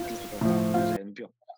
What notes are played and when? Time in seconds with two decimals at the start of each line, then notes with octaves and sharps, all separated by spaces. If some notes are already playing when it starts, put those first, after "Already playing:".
Already playing: F4
0.41 A2 F3
0.74 F4